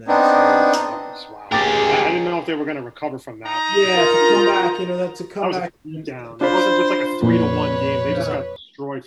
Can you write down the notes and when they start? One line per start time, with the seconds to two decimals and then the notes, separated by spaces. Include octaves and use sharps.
0.08 B3 C4 D4 D#4
1.52 C#2 G4 G#4 A#4 G5 D6 A6
3.46 D#4 A#5
3.95 F4 A#4
6.41 D4 F4 C5 B5
7.22 F2 A#2 B4 C#5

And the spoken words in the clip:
that series Yeah, that was wow. I, I didn't know if they were going to recover from that. Yeah, to come back, you know, that to That come a back. down. It wasn't just like a three to one game. They just got destroyed